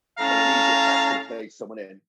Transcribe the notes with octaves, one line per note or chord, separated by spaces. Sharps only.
A2 C#4 F5 A5 A#5